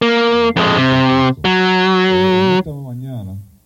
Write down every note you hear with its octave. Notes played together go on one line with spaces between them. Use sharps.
A#3
F2 G#3
C3
F#3